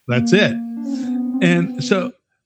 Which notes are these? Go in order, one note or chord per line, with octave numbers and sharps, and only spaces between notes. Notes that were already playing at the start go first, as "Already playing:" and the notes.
A#3
D4
C#4
C4
B3
C4
B3